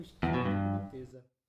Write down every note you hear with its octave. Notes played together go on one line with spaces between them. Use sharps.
E2
B2
G2